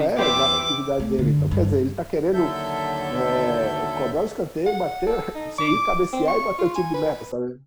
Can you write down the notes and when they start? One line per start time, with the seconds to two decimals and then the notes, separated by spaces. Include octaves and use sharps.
0.18 E2 B3 G4 B4 C5 E5 D6
1.00 A3
1.19 D3
1.39 F#2
1.51 G2
2.34 D#2 D3 F#3 A4 E5 G6
4.66 F#5
5.07 A4
5.35 D#4
5.58 D6
6.13 C4
6.28 C#6
6.58 F4
6.76 G#5
6.94 B4